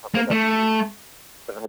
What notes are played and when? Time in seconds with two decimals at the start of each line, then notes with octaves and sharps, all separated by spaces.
0.15 A#3
0.31 A3